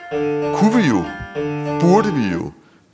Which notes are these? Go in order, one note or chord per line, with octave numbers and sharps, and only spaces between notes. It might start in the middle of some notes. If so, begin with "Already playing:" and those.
Already playing: F4
D3
D4
G3
F4
D3
D4
G3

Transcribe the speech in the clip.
kunne vi jo, burde vi jo